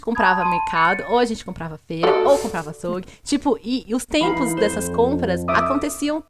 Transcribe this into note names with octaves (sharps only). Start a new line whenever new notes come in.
A5 B5 D#6 G#6
A5 C6 D#7
A6 C#7
F#4 A4 D5
E3 D#4 F5 B5
F2 C5
E5 D6 D#6